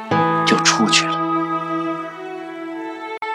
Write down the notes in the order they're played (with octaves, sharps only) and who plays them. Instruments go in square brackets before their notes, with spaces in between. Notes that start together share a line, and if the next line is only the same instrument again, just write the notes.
[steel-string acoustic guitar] E3 [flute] D#6